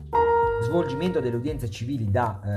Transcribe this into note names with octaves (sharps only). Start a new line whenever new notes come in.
A#4 A#5